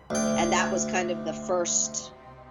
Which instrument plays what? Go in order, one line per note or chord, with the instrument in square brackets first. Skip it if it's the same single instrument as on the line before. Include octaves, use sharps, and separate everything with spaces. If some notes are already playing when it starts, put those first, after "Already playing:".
[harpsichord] D2 G5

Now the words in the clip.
and that was kind of the first